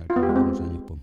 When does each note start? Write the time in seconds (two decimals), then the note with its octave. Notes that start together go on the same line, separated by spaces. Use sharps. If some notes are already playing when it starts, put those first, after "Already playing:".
0.10 F4
0.16 B3
0.23 G4
0.29 G#3
0.36 C4